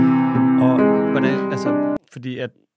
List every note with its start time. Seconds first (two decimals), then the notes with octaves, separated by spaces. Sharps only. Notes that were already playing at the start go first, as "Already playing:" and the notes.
Already playing: C3 E3
0.35 C3
0.78 G#3
1.23 G3
1.66 D4